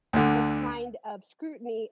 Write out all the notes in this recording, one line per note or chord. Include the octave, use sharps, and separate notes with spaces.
D2 D3